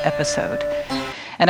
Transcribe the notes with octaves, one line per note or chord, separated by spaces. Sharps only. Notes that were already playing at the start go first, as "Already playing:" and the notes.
Already playing: D3 D4
C3 C4